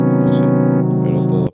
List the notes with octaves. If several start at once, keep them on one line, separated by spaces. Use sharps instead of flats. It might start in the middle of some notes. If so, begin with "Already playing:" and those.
Already playing: C3 D#3 F#3 B3 C#4